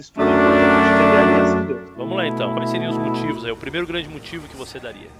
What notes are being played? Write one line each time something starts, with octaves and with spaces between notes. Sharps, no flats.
F#2 F#3 A3 D4
B2 A3 E4